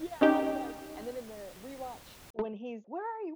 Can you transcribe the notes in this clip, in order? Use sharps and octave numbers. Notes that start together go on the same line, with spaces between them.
C#4 D#4 G4